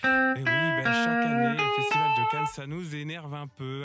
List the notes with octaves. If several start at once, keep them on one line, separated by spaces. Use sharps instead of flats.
C4
E4
A#3
G#4
A4